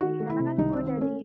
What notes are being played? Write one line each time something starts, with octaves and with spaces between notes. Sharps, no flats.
D#3 F#4
A3
E4
C3
C2 D#4
D#3 C4
C4
A3 C#4